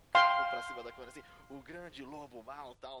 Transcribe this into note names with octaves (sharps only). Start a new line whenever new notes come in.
F5 G5 C6